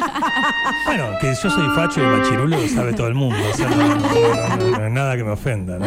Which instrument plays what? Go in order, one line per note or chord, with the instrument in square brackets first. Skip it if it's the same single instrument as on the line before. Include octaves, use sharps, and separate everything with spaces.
[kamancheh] A#5
E5
D4 F6
C4 G4
[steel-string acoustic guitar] C#3
D4
C#4
A#4
E5
F#3
F#4